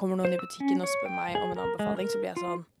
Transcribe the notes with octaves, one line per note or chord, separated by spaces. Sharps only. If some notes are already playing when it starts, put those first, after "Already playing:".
C5
E6
C#4
C#5
G5
G#4
A#4
G#3
A#4
F4